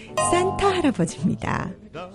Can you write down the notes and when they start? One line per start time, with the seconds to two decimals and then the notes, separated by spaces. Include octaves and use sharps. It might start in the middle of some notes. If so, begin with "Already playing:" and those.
0.17 G1 D#5 F5 F#5 G#5 C6